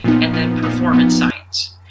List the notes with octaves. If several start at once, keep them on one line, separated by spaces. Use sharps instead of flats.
A#2 F3 B3 D#4
A#2 F3 B3 D#4
A#2 F3 B3 D#4
A#2 F3 B3 D#4